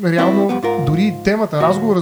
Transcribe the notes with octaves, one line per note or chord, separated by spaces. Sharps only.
G#3 C4 E4 F#4 B4 D5
F2 G3 B3
G#2 F4 A#4
D#2 A#2 F#4